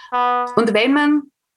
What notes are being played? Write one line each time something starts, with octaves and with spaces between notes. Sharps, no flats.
B3